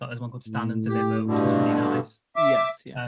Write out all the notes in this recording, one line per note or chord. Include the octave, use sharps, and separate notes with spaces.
A2
G4
G2 B2 D3
E5 D6